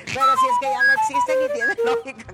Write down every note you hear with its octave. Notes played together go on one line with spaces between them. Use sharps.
E6
C6
B5
G#5
G#6
A5
B5
C5
D5
G#6
A#4